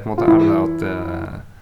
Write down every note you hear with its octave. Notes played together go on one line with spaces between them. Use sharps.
F4
E3 E4